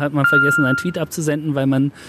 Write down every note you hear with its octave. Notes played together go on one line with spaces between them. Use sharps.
F6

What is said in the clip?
hat man vergessen, einen Tweet abzusenden, weil man